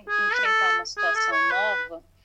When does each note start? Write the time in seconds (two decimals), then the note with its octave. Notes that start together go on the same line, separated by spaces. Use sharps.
0.09 G#4
0.34 B4
0.45 A4
0.97 G#4
1.15 A4
1.31 C#5
1.50 B4